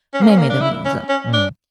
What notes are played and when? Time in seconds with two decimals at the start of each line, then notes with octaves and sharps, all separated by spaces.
0.14 C#4
0.22 A#3
0.29 C#4
0.38 A#3
0.50 D4
0.62 E4
0.85 C#4
1.09 C#4
1.33 D4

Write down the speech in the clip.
妹妹的名字。嗯，